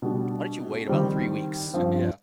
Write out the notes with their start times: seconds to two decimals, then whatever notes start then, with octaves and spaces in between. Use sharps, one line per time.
0.02 B2 G3 D4
0.88 D#3 G3 C4
1.74 G2 F3 C4